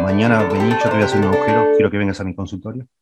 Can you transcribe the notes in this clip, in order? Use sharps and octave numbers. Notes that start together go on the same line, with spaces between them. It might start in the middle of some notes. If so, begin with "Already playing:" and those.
Already playing: E2 D5
A3
D3
E2 A4
A4
C4 G4
A3 A4
D5
C3 C5
C3 G4
C3 G4
A4
D4 A4
A3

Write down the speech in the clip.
Mañana vení, yo te voy a hacer un agujero, quiero que vengas a mi consultorio.